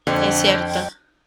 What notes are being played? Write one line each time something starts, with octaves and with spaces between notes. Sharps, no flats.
F2 D3 G5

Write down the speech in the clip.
Es cierto.